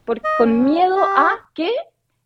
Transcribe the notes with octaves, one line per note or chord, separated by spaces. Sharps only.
D#5
C#4
G4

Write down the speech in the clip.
con miedo a que,